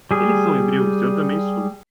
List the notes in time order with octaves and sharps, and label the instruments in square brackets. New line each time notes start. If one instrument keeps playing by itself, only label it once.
[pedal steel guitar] G3 G#4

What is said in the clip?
Eles são hebreus, eu também sou.